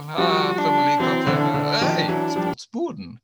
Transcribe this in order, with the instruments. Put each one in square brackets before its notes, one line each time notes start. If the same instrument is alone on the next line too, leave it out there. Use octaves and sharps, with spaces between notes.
[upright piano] F3 G3 [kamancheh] F#4
[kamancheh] D4
[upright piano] E3 F#3 [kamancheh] C4
[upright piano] D3 E3
[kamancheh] D4
[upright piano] D3
D#3 F3
E3 F#3
F3 G3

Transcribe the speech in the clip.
Hei, Premier League-kvarteret. Hei, Sportsboden.